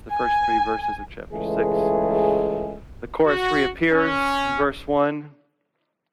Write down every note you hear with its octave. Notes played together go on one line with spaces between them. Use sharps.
G#5
C#2 E3 G#3 A3 G#4
F#4
C#4